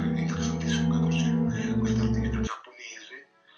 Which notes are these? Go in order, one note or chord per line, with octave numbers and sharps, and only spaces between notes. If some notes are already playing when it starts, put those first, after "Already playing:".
Already playing: E2 E3 G3 A#3
E2 E3 A#3
C2 A#2 A3